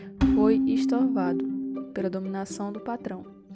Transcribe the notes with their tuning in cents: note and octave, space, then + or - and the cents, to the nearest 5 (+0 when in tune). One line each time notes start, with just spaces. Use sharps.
C4 +35